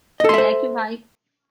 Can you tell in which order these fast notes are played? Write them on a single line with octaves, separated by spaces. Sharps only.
D#5 A4 C6 E5 C5